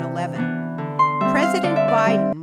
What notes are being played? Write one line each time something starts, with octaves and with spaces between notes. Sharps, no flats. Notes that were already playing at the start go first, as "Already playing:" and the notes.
Already playing: C3 E3 D4
E3 B3 D4
D3
C6
G3 C4 E5
F5
D3 D5
E5
D5
G3 C4